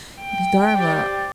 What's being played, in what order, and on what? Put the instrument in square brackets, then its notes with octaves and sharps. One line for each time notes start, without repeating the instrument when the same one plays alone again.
[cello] G5
[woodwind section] G4 C5 D5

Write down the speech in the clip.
Je darmen,